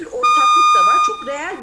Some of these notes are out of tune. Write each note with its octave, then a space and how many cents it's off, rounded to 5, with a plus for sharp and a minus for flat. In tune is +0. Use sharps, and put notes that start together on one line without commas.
D#6 -35